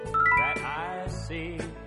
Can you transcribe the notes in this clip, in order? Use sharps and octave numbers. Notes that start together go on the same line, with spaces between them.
E6
F6
B6
B5
D7